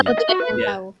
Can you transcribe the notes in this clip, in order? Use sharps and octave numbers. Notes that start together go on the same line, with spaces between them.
D#5
D#5
F#4
B4